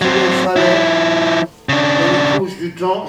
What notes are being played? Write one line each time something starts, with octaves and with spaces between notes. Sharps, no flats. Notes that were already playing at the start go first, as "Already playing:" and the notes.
F#3 C4
F3 E4
C#3 D4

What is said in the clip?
il le fallait. Dans les couches du temps,